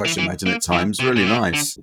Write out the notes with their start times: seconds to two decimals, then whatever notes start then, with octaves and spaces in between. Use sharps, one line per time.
0.05 E3
0.19 E3
0.46 A#3
0.73 E3
0.99 C3
1.16 A#2
1.27 C3
1.54 D3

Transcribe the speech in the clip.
I should imagine at times. Really nice.